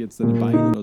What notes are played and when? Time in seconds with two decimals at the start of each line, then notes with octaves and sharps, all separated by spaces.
0.23 A#2
0.53 D#4